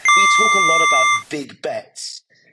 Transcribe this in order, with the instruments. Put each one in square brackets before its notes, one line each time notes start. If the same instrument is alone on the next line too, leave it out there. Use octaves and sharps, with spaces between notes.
[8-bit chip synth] D6 C7